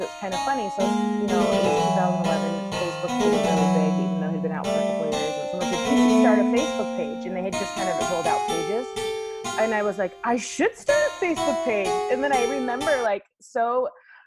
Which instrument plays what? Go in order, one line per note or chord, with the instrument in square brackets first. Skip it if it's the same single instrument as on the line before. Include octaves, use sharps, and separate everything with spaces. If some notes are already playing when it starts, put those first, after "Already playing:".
Already playing: [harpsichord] D#4 F4
C#4 D#4
G#3 A#3
G#3 A#3
G3 A3
F3 G3
D3 E3
E3 F#3
F3 G3
D#3 F3
B3
G#3 A#3
G3 A3
E3 F#3
E3 F#3
G3 A3
C4 D4
A#3 C4
A#3 C4
A3 B3
A3 B3
A3 B3
A#3 C4
D#4 F4
E4 F#4
F4 G4
F#4 G#4
G4 A4
G4 A4
F4 G4
D#4 F4
E4 F#4
F#4 G#4
G4 A4
G4 A4